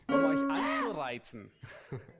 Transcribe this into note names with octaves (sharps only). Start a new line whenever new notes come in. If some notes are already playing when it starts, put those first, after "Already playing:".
C#4 C#5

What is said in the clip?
um euch anzureizen?